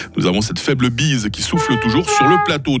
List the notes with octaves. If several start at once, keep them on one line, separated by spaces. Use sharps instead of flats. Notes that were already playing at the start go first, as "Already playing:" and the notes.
A4
G#4